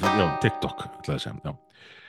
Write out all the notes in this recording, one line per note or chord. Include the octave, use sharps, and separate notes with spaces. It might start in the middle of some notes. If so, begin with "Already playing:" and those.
F#3 G3 D#4 G4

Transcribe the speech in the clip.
já, TikTok að segja, já.